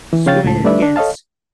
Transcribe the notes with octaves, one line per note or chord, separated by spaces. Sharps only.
E3
C#3 F3 C#5 F5 G5 A6
C#2 A2 A5
G3 A3 D4 B4 D5 E5
D4
A4 C#5 D#5 F5 A5